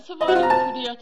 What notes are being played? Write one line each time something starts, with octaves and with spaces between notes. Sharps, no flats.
D#5
F#4
F4
A#5
A5